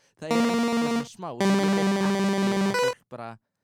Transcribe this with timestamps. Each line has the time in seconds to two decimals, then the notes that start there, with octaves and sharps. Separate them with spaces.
0.31 A#3
1.40 G3
2.74 B4